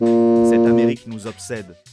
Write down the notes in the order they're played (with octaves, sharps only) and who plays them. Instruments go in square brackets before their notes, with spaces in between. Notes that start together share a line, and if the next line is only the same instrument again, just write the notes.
[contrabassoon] A#2